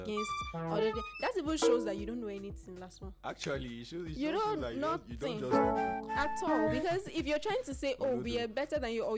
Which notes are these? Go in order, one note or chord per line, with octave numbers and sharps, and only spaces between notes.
D6
E3
A4
D#6
E7
E4 A#4 C#5
A3 C#4 A4 B4
G5
A5
D#4 D#5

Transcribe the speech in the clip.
against other. That even shows that you don't know anything. Last one. Actually, it shows, it You shows don't like you don't, you don't just know book. at all because if you're trying to say oh we are better than you or